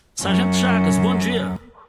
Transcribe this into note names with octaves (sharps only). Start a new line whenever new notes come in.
F#2